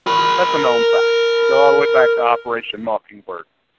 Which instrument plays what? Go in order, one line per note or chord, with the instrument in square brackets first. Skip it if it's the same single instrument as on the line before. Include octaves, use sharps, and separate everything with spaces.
[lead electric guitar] A#4 B5